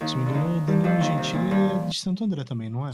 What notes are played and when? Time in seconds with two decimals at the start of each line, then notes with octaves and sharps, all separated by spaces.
0.01 D#2 D#3
0.26 D3
0.34 D#2 D#3
0.67 G2 G3
0.84 F2 F3
1.01 D#2 D#3
1.18 C3
1.34 A#2
1.51 G2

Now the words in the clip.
se não me engano, o Danilo Gentili é de Santo André também, não é?